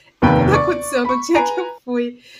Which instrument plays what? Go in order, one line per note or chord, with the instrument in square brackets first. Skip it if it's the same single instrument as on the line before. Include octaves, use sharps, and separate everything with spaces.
[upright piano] F1 D#2 C3 B4 G5
D5 C#6
B5 C#6
B4 G#5 A#5